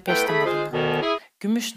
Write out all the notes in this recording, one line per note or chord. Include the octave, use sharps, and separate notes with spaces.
A3 B3 E4 B4 C5 G5
A3 G#4 B5
G#3 F4 G#4 C5
D2 B2 D#3 B3
E4 G#4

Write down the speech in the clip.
peştemalına. Gümüş